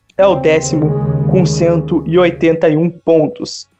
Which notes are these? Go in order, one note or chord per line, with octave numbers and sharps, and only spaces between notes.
D#2 C#3 C4
C4
G#3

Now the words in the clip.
é o décimo com 181 pontos.